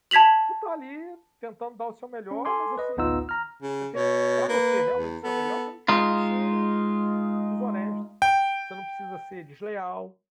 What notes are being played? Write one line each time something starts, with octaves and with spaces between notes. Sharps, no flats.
A5 G#6 B6 F7 F#7
C#4
A4 G#5 C6 D6
B4 D#5
A1 D2 B3 D#4 F4 E6
A#5 F6
C#3
B2 C#5
A#3 B4
E2
B3 A4
G#3 D#4 F4
G5